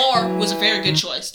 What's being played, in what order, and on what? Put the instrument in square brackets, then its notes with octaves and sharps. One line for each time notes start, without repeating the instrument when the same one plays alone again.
[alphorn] E3 [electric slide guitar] F#3
[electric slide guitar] D#3